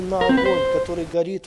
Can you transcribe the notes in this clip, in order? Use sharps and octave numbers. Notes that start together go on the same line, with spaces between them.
A#4
C4
B4
C5